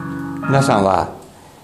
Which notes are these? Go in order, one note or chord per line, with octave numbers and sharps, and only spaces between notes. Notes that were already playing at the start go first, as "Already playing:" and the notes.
Already playing: F#2 C#3 E3
G#2 E3 A#3 C#4 D#5